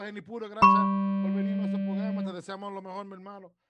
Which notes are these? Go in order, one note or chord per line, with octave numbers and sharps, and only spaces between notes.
G3 B5 C#6